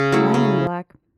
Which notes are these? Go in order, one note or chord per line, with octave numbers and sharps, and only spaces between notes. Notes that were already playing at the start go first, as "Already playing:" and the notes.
Already playing: C#3
F#3 A3 E4
C#3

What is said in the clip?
Man in Black.